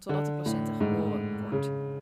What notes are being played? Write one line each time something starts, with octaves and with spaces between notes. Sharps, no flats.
D3
A2
G#2
C#3